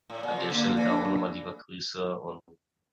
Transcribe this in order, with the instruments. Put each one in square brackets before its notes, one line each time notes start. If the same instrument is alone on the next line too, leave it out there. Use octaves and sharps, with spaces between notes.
[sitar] A2
A#2
C3
[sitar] D3 [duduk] A#3
[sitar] E3
[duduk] D4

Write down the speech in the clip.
an der Stelle da auch nochmal lieber Grüße und